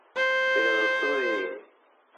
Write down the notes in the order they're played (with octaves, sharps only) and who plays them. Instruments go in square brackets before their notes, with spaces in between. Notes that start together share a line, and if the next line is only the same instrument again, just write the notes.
[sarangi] C5